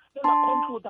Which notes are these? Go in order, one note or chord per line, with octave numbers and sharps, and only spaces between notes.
D4 A5 C6